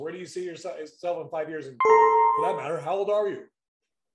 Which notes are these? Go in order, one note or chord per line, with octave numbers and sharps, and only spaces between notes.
A4 A#5 C6